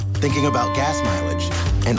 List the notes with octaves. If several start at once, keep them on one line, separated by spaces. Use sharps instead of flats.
D4 C6